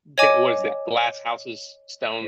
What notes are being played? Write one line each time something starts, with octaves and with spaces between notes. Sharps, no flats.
C#5 D#5 G#5 D6